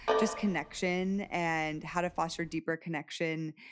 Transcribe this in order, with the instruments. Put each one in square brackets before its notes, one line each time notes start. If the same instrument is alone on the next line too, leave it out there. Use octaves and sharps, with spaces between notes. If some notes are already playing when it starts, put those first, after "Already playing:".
[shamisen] A3 D5 D#5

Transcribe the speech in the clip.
just connection and how to foster deeper connection